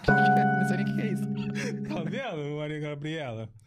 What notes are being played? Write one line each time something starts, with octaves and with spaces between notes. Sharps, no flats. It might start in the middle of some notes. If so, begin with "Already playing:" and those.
C#3 G3 G#3 F#5